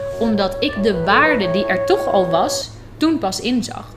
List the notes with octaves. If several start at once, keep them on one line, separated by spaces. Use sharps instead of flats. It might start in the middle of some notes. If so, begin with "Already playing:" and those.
Already playing: C#5
F#2
F#2
F#2
D5
A2 C#5
B4
F#3
A4
A2 B4
A2 C#5
A2
A2
E2
B2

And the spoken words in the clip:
Omdat ik de waarde die er toch al was, toen pas inzag.